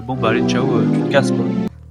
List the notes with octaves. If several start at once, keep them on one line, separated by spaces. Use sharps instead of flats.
B2 F#3 B3 E4 G4
D#3 G#3 B3 D4 F4 G#4
B2 G3 C4 F4
F#3 A3 A4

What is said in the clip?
bon bah allez ciao tu te casses quoi